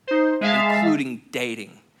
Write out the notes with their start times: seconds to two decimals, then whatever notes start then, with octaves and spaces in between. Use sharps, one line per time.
0.07 D#4 C5
0.41 G#3 E5 F5 A5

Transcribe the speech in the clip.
including dating.